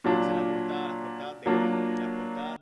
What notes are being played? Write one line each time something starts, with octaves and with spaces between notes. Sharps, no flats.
A#2 F#3 D4
F#3 A#3 D4 F4